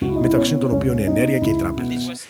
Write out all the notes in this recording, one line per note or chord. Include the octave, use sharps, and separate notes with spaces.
C#2 F#4
E4
D#4
E4
B2 C#4
C#2 C#4
B2 D#4
C#2 E4
B2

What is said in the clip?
μεταξύ των οποίων η ενέργεια και οι τράπεζες.